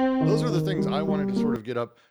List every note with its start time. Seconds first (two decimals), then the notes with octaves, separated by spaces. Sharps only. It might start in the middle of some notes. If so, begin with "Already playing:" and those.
Already playing: C4
0.21 D#3
0.50 D#3
0.78 G3
1.08 G3
1.36 A#3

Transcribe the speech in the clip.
those are the things i wanted to sort of get up.